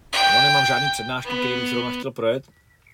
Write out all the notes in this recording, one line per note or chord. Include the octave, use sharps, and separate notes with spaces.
G5
B3